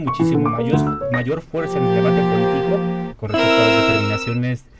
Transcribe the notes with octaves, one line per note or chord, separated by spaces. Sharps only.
C#6
E3
D3
D6
A#3
D2
E6
C#5
A#6
F3 A#3 G4
C4 E4 A#4 E6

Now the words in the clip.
muchísimo mayor mayor fuerza en el debate político con respecto a las determinaciones